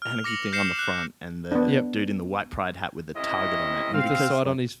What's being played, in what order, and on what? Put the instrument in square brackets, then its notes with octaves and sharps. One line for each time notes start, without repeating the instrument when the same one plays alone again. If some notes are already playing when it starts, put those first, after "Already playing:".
[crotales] F6 F7
D6 A#6 C#7 F7 F#7
F6 G6 A#6 C7 C#7 E7
F#6
[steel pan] B3 D4
[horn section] A2 C3 C#4 E4 D#5
C4 F5